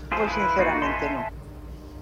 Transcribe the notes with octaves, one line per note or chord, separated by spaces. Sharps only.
F4 G#4 A4 C5
E4 B4
A#3 D#4 F4 F#4
E5 G#5 A5 C6